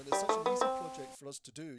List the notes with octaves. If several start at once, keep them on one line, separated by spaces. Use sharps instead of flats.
G3
A3
B3
C4